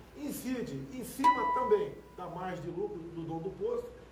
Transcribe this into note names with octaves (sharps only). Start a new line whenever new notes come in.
B5